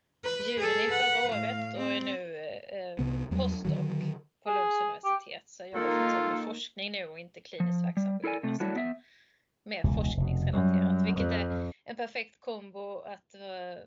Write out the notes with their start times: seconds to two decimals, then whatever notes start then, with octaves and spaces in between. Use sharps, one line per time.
0.24 B4
0.58 G#4 A4
0.89 B4 F#5
1.33 A2 F5
1.76 C4
2.99 C2 C3 B3
3.31 E2 F#3 G3
3.65 D3 D#3 F#3
4.47 G#4
5.05 G4
5.75 D#3 A#3 D#4 F4 A4
7.60 F3
7.97 G3
8.24 E4 A4 A#4 D5 G#5
8.43 C3 A3
8.60 F#3 G3 A3 D4 E4 F#4
8.76 B3 E5
9.84 E1 C#2
10.17 F1 B2
10.53 F#2 G3
11.17 F2